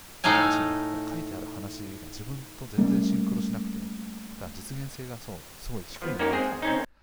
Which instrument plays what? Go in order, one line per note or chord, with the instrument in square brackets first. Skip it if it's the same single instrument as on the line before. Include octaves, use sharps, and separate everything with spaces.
[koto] A2 A3 D#4 F5 G#5
[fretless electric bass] G3 A3 A#3 C#4
[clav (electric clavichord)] F3 B3
A#3 C#4 D#4 F#4 G4
G#3 C4 G#4
C4 C#4 D#4